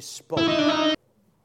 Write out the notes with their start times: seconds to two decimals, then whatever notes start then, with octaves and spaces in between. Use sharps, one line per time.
0.37 E4
0.48 D#4
0.59 D4
0.68 D#4